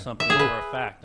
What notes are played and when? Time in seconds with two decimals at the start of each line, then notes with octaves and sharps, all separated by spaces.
0.20 E5
0.30 G#4
0.39 B4